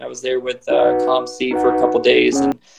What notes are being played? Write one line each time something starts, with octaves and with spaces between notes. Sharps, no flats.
D#4 F#4 B4 F#5
D#4 F#4 B4 F#5
C#4 G#4 C#5 F#5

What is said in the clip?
I was there with uh, COMC for a couple days and